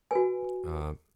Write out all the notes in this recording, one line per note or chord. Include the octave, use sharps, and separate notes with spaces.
F#4 B4 G#5